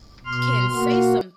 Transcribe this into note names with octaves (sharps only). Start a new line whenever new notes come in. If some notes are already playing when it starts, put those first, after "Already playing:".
B2 C6 F6
A#3 F#4